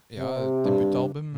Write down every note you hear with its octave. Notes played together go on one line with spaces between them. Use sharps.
C3
G2